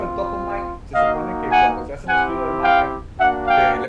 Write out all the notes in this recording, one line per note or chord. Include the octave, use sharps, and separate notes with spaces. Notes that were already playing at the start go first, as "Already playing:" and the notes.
Already playing: C4 F4
A#3 D#4 F#4 D#5 F5
F#5 G#5
C4 E4 G4 F#5 G#5
F5 G5
A#3 D4 F#4 E5 F#5
F5 G5